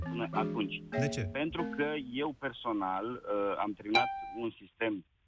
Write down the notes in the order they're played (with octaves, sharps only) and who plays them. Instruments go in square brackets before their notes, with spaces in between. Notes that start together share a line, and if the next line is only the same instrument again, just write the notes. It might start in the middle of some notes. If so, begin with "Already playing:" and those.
[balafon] E3 C4
E3 F3 G#3 D4 F#4 G#4
A#3 G#4 C#5 E5 G5
A3 C4 A#4
[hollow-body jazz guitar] G5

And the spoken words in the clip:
până atunci. De ce? Pentru că eu personal uh, am terminat un sistem,